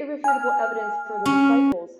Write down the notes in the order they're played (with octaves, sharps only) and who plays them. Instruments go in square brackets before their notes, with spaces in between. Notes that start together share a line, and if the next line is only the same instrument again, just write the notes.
[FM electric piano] G#5 F6
[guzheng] C#4